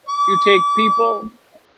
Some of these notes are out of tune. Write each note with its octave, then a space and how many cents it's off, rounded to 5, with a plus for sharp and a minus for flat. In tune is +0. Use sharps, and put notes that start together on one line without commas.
D6 -30